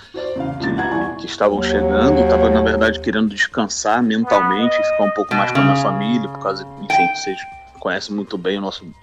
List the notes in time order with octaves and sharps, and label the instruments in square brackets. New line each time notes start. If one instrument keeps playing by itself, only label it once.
[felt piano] F#4 C5 D5
E2 C#3 F5
C#2 A#2 A6
B3 F4 G4 F#5 A#5 G#6
C2 E3 E4 D5 G#5 C#6
[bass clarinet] D#2 [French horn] F#3
[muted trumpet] B3
D#5
[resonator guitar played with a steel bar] B2
C#3
G5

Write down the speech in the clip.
que, que estavam chegando. Tava, na verdade, querendo descansar mentalmente e ficar um pouco mais com a minha família, por causa, enfim, vocês conhecem muito bem o nosso